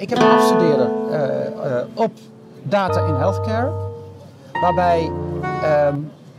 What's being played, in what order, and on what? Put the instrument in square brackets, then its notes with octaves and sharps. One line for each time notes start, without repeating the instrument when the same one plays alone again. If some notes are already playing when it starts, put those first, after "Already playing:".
[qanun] A3 B3
[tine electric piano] G2 A#4 D#5 A5 D#6
[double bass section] F2 D3 [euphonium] F4 [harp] A#5
[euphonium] G#2 [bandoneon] F#4 F#5